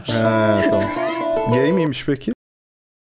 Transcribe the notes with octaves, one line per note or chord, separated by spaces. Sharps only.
D4
E4
D4
E4
F4
E4
D4
A4
B4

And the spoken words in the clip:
He tamam. Gay miymiş peki?